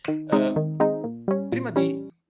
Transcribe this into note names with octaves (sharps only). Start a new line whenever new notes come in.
D#3
G#3 C4 D#4
D#3
G#3 C4 D#4
A#2
G3 C#4
A#2
G3 C#4